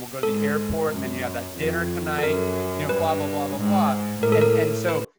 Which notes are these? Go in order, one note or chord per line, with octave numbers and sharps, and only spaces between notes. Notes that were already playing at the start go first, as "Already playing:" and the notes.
G#2 A4
F#2
F2
A4
F#2 A#4
G2 B4
G#2
A2 A#4
A4
A#4
B4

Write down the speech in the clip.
we'll go to the airport and then you have that dinner tonight, you know, blah, blah, blah, blah, blah. And, and so